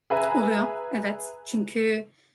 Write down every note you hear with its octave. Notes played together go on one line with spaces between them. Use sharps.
G#4 B4 E5 G#5 A#5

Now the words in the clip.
Oluyor evet. Çünkü